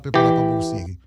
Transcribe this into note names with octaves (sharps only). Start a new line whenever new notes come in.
E3 G4